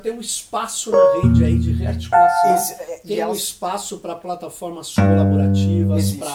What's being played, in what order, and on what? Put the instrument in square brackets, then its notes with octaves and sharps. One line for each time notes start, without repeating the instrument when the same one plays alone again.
[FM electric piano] A#4 C#5
E2 A#2
F5 F#5 A5
[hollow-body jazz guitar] G2